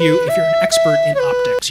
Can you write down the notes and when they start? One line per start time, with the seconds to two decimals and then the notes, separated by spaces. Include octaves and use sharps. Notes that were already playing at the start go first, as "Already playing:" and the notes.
Already playing: B4
0.28 E5
0.71 E5
1.14 C#5
1.19 B4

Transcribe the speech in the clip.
you, if you're an expert in optics,